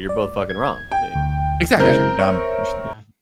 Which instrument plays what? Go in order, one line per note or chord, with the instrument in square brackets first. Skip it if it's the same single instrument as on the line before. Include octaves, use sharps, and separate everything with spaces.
[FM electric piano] D5
G#6
[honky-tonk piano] G5
[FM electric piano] D2
[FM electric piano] C#3 G#3 E4 [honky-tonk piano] C4 A#4 G6
[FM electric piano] C#5 E5 C#6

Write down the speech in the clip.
You're both fucking wrong. exactly. yeah, you're dumb you should